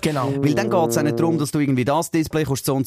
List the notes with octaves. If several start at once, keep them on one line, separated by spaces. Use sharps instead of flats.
C#3
A#2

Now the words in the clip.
genau. Weil dann geht es auch nicht darum, dass du irgendwie das Display kostet so und